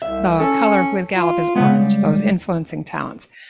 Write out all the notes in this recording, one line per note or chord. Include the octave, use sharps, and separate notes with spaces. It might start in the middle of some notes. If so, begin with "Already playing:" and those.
C2 E5
C#4 A4
F4
C#3 G#3 B3
G3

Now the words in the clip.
the color with Gallup is orange, those influencing talents.